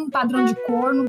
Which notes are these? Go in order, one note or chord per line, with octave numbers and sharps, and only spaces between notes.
C#5
F#4 B4
B4
A4
B4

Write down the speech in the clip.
um padrão de cor, não